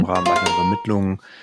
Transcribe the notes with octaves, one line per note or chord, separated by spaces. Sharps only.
C#5
F4
F5
A#4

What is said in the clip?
im Rahmen einer Übermittlung